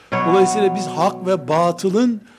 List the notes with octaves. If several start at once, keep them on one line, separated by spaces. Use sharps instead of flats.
B2 F#3 B3 C#5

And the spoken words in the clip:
Dolayısıyla biz hak ve batılın